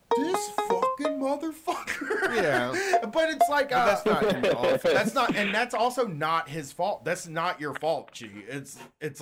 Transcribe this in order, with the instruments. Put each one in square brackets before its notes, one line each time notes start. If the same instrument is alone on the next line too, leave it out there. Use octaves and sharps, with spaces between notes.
[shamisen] A#4
G#4
G#4
A#4
C5
D#5
F5
F5
D#5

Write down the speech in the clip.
"This fucking motherfucker." Yeah. but it's like uh, that's not in the office. that's not and that's also not his fault that's not your fault g it's it's